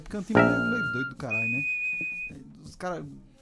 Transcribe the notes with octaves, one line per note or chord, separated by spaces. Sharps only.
A#1 A#4 E5 F6
D#7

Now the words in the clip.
Porque é um time meio, meio doido do caralho, né? É, Os caras,